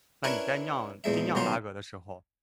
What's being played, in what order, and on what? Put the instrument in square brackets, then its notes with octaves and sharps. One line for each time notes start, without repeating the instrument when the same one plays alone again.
[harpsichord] C#4 D4 E4 A#4 B4 C#5
A#1 E2 G#3 E5
B1 D#3 F#3 F4 C6